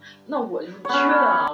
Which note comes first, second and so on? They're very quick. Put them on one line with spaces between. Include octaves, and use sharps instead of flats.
C#5 B3 C#4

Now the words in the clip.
那我就是缺的了。